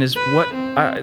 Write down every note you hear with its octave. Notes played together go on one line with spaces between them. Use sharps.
B4
C4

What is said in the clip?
is what I,